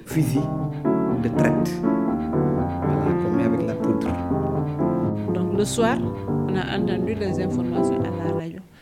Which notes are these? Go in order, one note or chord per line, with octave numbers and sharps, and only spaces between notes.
C2
C3 D#3 G3
D3
F#3 A3 C#4 E4
D#2
D3 F3 A#3 D#4
F3
A3 C#4 E4
D#2
D3 F#3 B3 E4
F2
D3 G3
F3
A#3 C#4
E3
A3 C#4 E4
F2
C3 D#3 G#3
D3
F3 A3 C4 E4
G#2
F3 G#3
C2
A#2 F3
G2
D3 G3 A#3
C2
A#2 F3 G#3
F#2
D#3 G3 B3
B2
G3 C4 E4 G4
G2
E3 G3 F4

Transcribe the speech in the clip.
fusils de traite. Voilà, qu'on met avec la poudre. Donc le soir, on a entendu les informations à la radio.